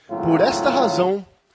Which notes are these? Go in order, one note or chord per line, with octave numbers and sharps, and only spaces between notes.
G#1 A2 C#3 F#3 F4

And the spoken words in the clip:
Por esta razão,